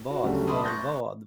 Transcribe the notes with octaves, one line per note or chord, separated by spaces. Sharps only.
F#4 D5 F#5
D2 C#3 F#3 G3 A3
E5 A5 B5 C6 D6 D#6
C#6 F#6 G6 A6 A#6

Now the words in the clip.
vad? För vad?